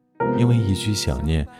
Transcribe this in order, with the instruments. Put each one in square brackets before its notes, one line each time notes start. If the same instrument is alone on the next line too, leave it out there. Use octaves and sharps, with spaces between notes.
[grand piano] C3 F3 G#3 B3 A#4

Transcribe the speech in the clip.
因为一句想念。